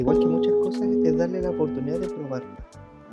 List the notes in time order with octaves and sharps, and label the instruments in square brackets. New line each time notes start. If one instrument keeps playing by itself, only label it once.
[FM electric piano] B3 G#4